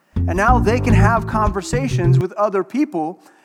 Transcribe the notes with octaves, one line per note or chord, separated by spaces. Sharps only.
F2
B3
A#1
G1
A1
F#3
A1
A1
E4
D3
B2
C3